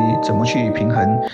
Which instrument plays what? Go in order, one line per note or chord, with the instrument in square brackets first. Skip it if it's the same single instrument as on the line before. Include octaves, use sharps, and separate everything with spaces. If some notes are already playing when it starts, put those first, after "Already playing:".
Already playing: [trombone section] D#2 D#3 G3 D#4 [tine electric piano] A5
[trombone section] B2 A3 [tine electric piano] G5